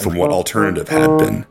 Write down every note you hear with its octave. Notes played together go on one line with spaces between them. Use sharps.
D3
D#3
D#3